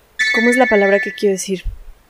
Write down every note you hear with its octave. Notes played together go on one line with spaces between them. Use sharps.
A6 B6 C#7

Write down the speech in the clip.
¿Cómo es la palabra que quiero decir?